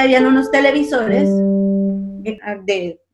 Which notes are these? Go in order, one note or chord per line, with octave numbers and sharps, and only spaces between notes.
A4
G3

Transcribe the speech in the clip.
habían unos televisores de